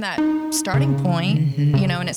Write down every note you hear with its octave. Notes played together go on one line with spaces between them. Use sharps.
D#4
C#3
C#3